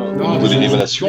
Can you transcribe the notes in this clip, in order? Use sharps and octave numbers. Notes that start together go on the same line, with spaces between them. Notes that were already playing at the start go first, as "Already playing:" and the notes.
Already playing: G3
C#3
C3
C#3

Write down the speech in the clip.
au niveau des révélations.